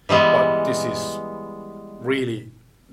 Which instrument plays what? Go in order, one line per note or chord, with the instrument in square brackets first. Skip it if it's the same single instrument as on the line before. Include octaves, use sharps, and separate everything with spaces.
[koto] E3 G3 G#3 B3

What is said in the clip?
but this is really